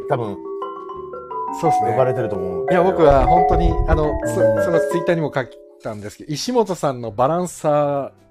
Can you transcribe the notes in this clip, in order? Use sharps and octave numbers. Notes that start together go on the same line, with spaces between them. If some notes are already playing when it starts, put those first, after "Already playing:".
Already playing: G4
E4
E4
G4
B4 C6
F#4 C#6
C6
F#4
B4
A4 B5
C#4 A#5
E4 F#5
A4 F5
G4 E5
C5
G4
G4
C#5 F5
E4
C#5
E4
F#5
G#4 F5
G#4
F4
F4
D#4 E5
D#4 D5
D#4 C#5
B4 D5
G#4 D5
F4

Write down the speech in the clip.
多分そうですね呼。ばれてると思う。いや、僕、は本当に、あの、そ、うんそそツイッターにも書いたんですけど、石本さんのバランサー